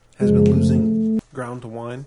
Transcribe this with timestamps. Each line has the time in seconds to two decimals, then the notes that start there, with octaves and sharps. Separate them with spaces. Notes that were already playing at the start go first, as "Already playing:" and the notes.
0.21 F#2 C#3 F3 G#3
0.55 A3